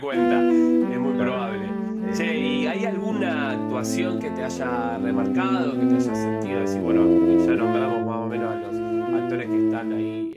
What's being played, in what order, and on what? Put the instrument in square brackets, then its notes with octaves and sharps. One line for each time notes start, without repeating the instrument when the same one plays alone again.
[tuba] B3 [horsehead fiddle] F4
[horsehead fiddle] E4
[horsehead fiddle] G3 [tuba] B3
[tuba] A3
[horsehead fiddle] G3
[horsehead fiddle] G3 [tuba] B3
[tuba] G3 [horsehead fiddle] A3
[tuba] A2 [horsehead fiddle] C4
[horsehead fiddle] D4
C4
[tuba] F2 [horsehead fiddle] A3
[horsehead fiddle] B3
[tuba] G2 [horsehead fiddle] C4
[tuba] B2
[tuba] B2 [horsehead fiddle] C4
[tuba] A2 [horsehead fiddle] A3
[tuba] G2 [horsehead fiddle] G3
[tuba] F2 [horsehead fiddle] E4
[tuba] F2
[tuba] A2 [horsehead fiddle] F4
[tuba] A2
[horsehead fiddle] F4
[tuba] A2 [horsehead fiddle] F4
[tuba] B2
[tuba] A2 [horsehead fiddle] E4
[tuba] A2 [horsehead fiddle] E4